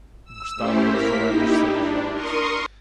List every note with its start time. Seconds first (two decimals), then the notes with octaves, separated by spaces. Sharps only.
0.25 E6
0.56 A3 C#4 E4 G4 C5
0.85 A#3 A#4 B6
1.24 D#4 E4 G4
1.65 D4
2.12 A#4 C6 C#6 D#6